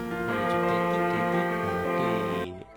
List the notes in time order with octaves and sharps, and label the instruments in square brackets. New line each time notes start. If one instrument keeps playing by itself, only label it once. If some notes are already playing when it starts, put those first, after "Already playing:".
Already playing: [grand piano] F3 A#3
F4
[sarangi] F3 [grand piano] A#3
[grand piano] A#3
C5
A4
F4
A#3
G4
A3
G4
[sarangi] F3 [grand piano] C4
[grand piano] A3
C4